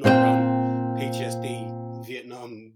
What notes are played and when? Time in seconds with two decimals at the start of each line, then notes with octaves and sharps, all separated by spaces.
0.04 A#2 C4 C5 D5 G5